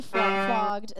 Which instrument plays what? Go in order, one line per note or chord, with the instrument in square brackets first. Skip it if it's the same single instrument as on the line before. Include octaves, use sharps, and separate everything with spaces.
[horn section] G3